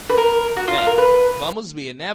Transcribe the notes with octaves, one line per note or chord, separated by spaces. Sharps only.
B4
A#4
F#4
F4
F4
A#4
B4